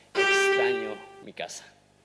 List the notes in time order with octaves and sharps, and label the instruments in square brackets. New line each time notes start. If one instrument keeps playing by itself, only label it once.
[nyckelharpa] G4